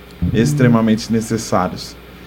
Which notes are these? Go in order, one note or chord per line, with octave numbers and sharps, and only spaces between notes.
F2
C#3
B2
C#3
D3